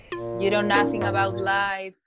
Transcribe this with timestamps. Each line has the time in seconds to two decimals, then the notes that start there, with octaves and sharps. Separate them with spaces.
0.12 A#2 F4
0.74 C#4 D#4 A#4
1.01 G#2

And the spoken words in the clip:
you know nothing about life.